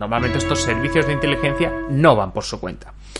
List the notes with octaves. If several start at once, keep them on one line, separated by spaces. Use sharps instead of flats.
F1 E4 C#5